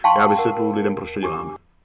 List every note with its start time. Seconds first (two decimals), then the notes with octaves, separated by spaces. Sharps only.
0.04 F5 G5 A5 C6 C#6
0.38 A#4 F#5
1.23 D4 G4 D6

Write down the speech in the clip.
já vysvětluji lidem, proč to děláme.